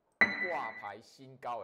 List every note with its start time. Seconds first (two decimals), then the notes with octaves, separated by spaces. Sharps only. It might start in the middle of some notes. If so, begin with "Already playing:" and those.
0.21 B6